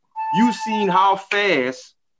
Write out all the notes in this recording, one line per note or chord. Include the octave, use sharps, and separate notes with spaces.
A5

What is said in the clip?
You seen how fast